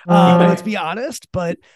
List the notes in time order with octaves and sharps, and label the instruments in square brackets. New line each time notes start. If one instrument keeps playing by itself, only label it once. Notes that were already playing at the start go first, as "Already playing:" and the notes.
[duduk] F3